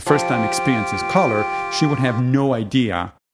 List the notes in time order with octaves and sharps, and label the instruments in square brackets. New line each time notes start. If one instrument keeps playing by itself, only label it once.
[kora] F3 [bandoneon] F4 G4 [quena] G5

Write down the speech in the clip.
first time experiences color, she would have no idea